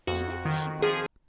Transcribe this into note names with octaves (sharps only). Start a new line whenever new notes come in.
F2 F#4
D#3
F3 G#4